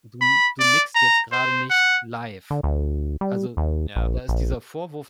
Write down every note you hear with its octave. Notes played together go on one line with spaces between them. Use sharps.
B5
D5
A#5
C5
F#5
D3
D2
G3
D#2
A#1
A#1